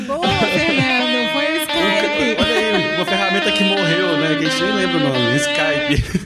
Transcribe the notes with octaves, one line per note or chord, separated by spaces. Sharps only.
C4
D4
F4
D#4
D4
D#4
F4
D#4
D4
C4
D4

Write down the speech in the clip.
Boa, Fernando! Foi o Skype. Skype. olha aí, uma ferramenta que morreu, né? Que a gente nem lembra o nome. Skype.